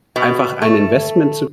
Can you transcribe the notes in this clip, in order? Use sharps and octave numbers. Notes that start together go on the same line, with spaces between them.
B2
A3